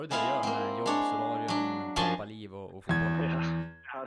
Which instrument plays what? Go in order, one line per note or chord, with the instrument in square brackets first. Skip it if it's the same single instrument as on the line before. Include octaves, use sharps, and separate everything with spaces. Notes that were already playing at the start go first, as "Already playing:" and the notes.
[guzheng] G#3 B3 C4 E4 F5
A#3 C4
G#3 D4 C#5
F#3 D4
F#2 F3 F#3 G#5 A5 C6
[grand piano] E2 G#6